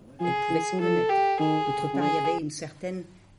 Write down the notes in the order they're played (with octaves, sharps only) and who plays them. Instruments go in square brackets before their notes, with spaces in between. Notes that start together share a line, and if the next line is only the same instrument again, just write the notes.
[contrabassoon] F3 [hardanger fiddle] G#4
[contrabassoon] E3
F#3
[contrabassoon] F3 [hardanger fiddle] A4
[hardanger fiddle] G4
[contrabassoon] D#3 [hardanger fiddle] G#4
[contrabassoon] C#3
[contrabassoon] D3 [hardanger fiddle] G#4